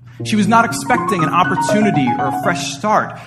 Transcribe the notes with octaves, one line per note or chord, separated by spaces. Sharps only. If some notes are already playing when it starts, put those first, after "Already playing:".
A#2
F#3
C#3
A#5
F3 C6
C#6
C#3 D#6
C#3 F#6
A#5
C#3 D#5
F5
C#3 F#5
G#5
C#3 F#5
G#5
F#5
C#3 F5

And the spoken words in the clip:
She was not expecting an opportunity or a fresh start.